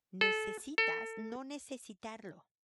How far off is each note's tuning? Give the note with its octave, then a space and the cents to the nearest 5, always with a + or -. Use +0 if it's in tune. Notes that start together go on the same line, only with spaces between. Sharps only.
A4 -25
A4 +30